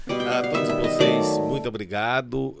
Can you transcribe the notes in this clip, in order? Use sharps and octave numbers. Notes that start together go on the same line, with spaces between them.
B2 G3 B3 D5
G5
F#5
F5
D#3 G3 B3 E5
E5
D#5
D#3 F#3 A3 D5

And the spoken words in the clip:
A todos vocês, muito obrigado.